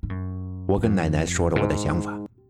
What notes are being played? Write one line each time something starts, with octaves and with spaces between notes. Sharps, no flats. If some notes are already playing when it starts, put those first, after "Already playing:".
G#2
F#2
F#2
F2
G#2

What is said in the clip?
我跟奶奶说了我的想法，